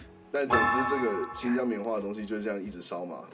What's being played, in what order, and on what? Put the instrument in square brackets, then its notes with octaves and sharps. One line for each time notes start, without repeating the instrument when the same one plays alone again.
[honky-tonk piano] G#5 C6 C#6 E6 A6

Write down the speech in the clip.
但总之，这个新疆棉花的东西就是这样一直烧嘛。